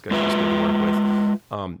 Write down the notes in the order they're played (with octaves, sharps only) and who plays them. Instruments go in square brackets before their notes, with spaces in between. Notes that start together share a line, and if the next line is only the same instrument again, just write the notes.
[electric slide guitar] G#3 F4 B4 E5